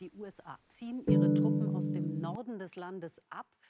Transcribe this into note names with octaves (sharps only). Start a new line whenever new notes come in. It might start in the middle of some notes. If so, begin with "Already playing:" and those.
D3 E3 G3 D4 A4 B4